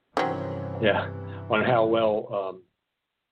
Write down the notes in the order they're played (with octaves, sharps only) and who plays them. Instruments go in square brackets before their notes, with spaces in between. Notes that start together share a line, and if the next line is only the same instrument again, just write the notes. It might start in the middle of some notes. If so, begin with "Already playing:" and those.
[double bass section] G2 C3 E3 [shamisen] D#3 F#3 [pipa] C4 C#4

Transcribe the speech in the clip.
yeah on how well um,